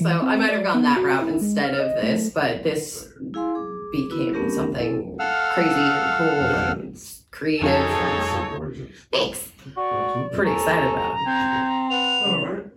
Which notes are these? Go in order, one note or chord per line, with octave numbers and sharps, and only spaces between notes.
E3
C4
D5
B3
F#4
E4
G#3
F6
D#5
A3
E4 G#4 F5 G#5 C6
G#4 D6
B3 E4 F#4 B4
A3 B3 C#4 D4 G4 A#4
E4 A4
A4 F5 F#5 E6 F6
F2 D#4 F#4 G#4 A4 C#5 F5
F#4 D5 C#6
D#2 A4 G#5 A#5 C#6
C4 G6 G#6
B4 F#5 F7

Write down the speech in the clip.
So I might have gone that route instead of this, but this became something crazy and cool Yeah. and creative God, and so gorgeous. thanks. Absolutely. Pretty excited about him. All right.